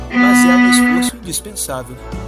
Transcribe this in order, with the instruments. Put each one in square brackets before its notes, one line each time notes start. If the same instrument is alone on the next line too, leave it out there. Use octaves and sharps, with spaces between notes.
[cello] B3